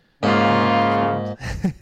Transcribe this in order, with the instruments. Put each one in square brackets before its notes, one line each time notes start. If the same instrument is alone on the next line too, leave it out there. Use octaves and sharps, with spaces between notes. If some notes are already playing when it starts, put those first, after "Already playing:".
[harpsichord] G#2 [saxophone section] C#3 [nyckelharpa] A#3 F4